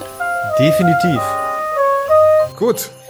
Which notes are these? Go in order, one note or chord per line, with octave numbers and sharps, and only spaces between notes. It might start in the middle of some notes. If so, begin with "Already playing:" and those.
Already playing: C4 G4
F5
D#5
F5
G#3 C#4 G4 D#5
C#5
D#5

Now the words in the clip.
Definitiv. Gut.